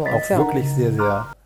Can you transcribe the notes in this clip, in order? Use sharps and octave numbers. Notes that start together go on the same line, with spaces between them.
D#5 A6 B6
D4 D#4 A#4 F#5 A#5
C#3
A#5 C6 D6 F6 F#6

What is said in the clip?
wir uns, ich auch ja. Mhm. wirklich sehr, sehr